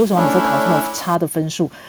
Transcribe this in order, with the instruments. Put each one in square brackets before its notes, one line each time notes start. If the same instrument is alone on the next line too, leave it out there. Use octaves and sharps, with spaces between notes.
[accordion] A3 C#4 D4 E4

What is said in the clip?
为什么每次都考这么差的分数？